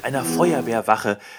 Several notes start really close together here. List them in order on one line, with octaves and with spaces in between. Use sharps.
C4 E3 B3 G#3